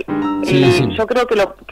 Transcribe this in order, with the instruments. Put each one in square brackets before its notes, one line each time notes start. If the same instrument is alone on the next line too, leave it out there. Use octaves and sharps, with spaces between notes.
[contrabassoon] G2 [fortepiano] D#3 G3 G#3
[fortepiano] A#5 E6
[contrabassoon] A#2
[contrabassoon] D1 [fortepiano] E2 F5 G#5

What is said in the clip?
sí, yo creo que, lo,